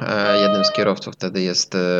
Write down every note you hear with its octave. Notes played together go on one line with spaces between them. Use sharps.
D#5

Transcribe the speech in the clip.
E, jednym z kierowców wtedy jest e,